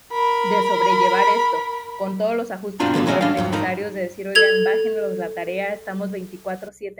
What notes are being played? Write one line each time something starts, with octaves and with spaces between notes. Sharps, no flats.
A#4 B5
G2 B2 C4 D4 F4 A#5
G2 B2 D3 F3 B3
E3 F#3 C#4 F#4 G#4 E5
D4 F5
F2 G#2 F#3
G#2 D#4 A#4 B5
A4 G#6 F7